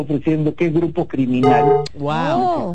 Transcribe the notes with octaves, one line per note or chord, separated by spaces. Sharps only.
D3 G#4